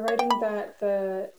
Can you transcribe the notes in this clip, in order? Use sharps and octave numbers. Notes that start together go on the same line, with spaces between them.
C#5
G5
B5